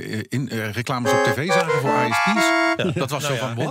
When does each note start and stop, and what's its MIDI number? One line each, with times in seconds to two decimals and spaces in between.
1.05 1.32 60
1.05 1.32 68
1.05 1.32 73
1.05 1.32 91
1.49 1.61 71
1.49 1.61 73
1.49 1.61 79
1.49 1.61 86
1.68 1.79 70
1.68 1.79 71
1.68 1.79 84
1.85 2.06 57
1.85 2.06 62
1.85 2.06 76
1.85 2.06 81
2.11 2.32 77
2.11 2.32 80
2.11 2.32 81
2.11 2.32 83
2.11 2.32 85
2.11 2.32 86
2.36 2.73 64
2.36 2.73 77
2.36 2.73 82
2.36 2.73 85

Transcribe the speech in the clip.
in, reclames op tv zagen voor ISP's. Dat was Nou zo ja, van, wat?